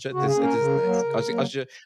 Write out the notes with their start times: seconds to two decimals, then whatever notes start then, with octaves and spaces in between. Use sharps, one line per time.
0.13 C#3 F#4
0.28 G#4
0.35 A#3 C#4
0.44 A#4
0.58 C#3
0.82 F#3 A#3
1.04 C#3
1.27 F#3 A#3